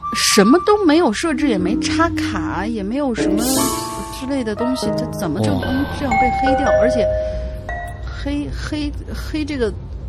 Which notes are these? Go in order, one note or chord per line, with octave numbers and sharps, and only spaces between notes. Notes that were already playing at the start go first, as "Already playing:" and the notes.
D6
D#4
F#2
D3 F3 G#3 D#4
A#2 E4 A5 C#6 D6
D#5 E5 A#5
D#3 G#3
C#5
G5
C5
D#5
F5